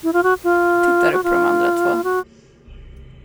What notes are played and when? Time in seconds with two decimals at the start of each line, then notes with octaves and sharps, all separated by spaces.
0.03 E4
0.13 F4
0.23 F#4
0.44 F4
1.12 F#4
1.23 F4
2.04 F#4